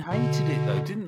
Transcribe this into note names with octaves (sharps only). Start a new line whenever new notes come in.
B2 D3